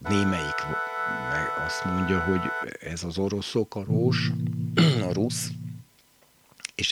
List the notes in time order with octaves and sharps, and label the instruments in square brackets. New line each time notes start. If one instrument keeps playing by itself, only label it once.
[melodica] A4 B4 E5 F#5
[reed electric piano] A2 C3 E3 A#3